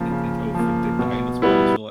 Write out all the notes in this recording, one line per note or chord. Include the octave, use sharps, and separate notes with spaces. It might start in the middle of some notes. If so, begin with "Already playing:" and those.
Already playing: C#3 F3 A#3
C#3
F3 A#3
B2
G3 B3 E4